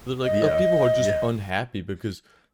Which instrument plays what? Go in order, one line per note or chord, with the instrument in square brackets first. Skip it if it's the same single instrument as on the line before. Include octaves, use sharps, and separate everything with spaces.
[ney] D#5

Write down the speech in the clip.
They're like, oh, people are just yeah. unhappy because